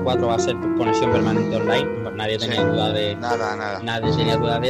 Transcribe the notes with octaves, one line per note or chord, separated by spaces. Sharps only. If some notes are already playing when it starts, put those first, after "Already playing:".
Already playing: F#2 D3 F3 A#4
F4
F4
E4
A4
B4
G#2 E3 A#4
A#4
A#4
B4
A#4
G2 E3 B4
A#4
F2 C3 D#3 A4
A4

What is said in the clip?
4 va a ser conexión permanente online. Pues nadie tenía Sí. duda de Nada, nada. nadie Sí. tenía duda de